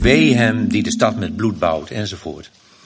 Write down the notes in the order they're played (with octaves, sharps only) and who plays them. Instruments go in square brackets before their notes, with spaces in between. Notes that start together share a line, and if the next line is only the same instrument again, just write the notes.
[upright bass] A3 B3